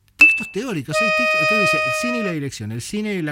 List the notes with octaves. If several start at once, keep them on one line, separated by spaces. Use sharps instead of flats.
E7
D#5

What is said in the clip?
textos teóricos, hay textos, entonces dice el cine y la dirección, el cine y la